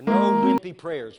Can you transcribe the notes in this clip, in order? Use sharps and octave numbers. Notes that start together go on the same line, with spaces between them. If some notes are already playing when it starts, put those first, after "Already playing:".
G#3 A#3
C4